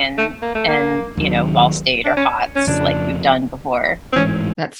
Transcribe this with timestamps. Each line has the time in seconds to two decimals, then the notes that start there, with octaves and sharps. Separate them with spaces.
0.18 A3
0.42 A#3
0.55 A3
0.68 A#3
1.17 D#2 D#3 F#3
2.05 D4
2.17 C#4
2.56 C#4
2.67 F2 C#3 F3 D4
4.13 C4
4.16 A1 G#2 E3 C#4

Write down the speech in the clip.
and and you know vol state or hots like we've done before That's